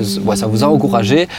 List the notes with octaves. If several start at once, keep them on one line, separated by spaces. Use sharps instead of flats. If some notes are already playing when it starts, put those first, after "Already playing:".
Already playing: G3
G#3
G3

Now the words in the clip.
ouais, ça vous a encouragé.